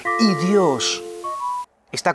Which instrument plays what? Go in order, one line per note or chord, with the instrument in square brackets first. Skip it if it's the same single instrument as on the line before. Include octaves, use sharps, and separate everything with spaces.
[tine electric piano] F4 [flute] A4 [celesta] D6 A#6 B6
[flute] D#5 [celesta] C#6
[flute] B5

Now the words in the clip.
y Dios está